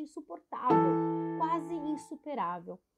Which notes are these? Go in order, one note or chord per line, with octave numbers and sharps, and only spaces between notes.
E3 A4 A5